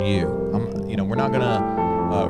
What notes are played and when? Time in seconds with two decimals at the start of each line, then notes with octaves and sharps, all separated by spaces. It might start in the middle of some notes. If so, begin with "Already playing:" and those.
Already playing: G3 C5
0.13 F2
0.22 A#4
0.33 C3
0.39 A#4
0.54 G2
0.75 G2
0.95 G2
1.16 A2 A4
1.36 G3
1.47 G4
1.58 A2
1.77 F2 A4
1.98 F2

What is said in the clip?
you. I'm, you know, we're not going to uh,